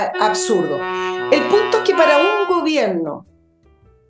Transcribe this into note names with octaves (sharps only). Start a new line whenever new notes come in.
F#4
F#3
B2
F4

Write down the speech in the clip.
absurdo. El punto es que para un gobierno